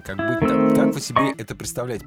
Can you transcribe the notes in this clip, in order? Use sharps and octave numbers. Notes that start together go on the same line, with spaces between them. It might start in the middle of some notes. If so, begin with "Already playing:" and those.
E4
D#3 A3 C4 E6
C#4 D#4 D5 D#5 C#6